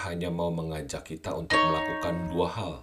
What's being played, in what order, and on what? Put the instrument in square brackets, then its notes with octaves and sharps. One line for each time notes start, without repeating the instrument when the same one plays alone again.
[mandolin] D#4 C#5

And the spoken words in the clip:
hanya mau mengajak kita untuk melakukan dua hal